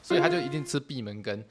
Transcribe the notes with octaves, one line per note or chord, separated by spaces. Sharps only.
F4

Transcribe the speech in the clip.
所以他就一定吃闭门羹。